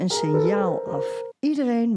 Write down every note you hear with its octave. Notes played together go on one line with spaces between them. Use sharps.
G#4 A#4
A4 B4
A#4 C5
A#4 C5